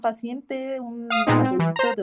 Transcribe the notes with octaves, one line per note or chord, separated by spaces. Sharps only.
F5 D#6
A#2 G#3 B3 C4 D#4
C4
E3
C5 A#5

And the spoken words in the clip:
paciente, un abuelito de